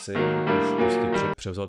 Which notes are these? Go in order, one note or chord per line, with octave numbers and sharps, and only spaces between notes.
D#2 D#3 F#3 A#3
A2 G3 A#3 D4
A#2 F#3 A#3
D#3 G3